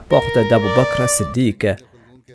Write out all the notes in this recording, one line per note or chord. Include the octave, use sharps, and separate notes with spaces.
A#4
D5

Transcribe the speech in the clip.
porte d'Abu Bakr Siddiq,